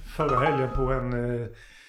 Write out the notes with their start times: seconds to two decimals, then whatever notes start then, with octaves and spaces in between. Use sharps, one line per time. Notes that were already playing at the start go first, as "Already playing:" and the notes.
0.20 E6
0.29 D#6
0.37 C#6
0.46 G#5